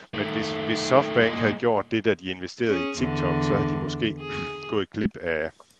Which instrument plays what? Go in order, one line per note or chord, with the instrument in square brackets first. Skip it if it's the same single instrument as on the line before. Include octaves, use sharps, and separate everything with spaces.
[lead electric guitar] D#3 A3
A#2 G#3
[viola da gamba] C#4 G#4
E2 D3
G#4